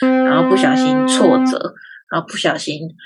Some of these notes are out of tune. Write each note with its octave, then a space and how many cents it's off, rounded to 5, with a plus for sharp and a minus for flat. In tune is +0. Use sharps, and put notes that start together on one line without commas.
C4 -20